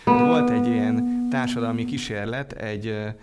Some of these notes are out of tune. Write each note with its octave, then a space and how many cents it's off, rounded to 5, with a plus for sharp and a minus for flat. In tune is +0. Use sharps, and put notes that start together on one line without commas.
B3 -20